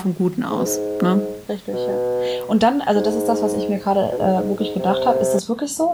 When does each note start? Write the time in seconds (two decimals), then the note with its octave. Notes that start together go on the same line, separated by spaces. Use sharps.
0.50 G#2
0.57 B2
0.65 G#2
1.72 B2
2.96 G#2
4.12 B2
4.17 G#2
4.37 G#2
4.59 G#2
4.79 C3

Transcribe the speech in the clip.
vom Guten aus. Ne? Richtig, ja. Und dann, also das ist das, was ich mir gerade äh, wirklich gedacht habe. Ist das wirklich so?